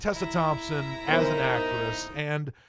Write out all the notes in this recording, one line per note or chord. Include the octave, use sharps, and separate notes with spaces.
E4 A#5
B1 D#4 A#4 C5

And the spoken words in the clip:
Tessa Thompson, as an actress and